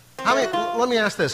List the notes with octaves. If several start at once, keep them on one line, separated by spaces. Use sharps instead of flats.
C4
A3
F#4
F4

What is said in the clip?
How many, let me ask this.